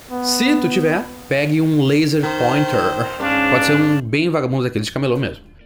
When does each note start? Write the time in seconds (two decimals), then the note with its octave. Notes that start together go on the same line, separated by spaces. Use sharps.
0.11 B3
2.23 D#3 C5
3.19 G#2 C#4 D4 F5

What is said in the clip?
Se tu tiver, pegue um laser pointer. Pode ser um bem vagabundo daqueles de camelô mesmo.